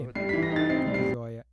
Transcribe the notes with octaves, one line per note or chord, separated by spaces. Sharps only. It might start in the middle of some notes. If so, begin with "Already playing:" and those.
G3 C7
E3 B6
A#6
D#4 A6
C4 C7
G3
C7